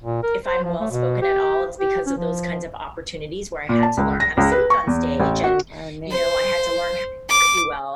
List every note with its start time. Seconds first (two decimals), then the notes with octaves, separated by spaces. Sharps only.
0.02 A#2
0.23 A#4
0.45 C5
0.64 F3
0.80 A3
0.91 B2
1.22 G4
1.80 G4
2.06 C#4
2.18 F3
3.69 A#2
3.83 A5
3.97 C#2
4.20 A#6
4.37 C#2
4.52 B4
4.70 C#6
4.87 E2
5.20 A1
5.44 F#4
6.11 C5
7.29 D6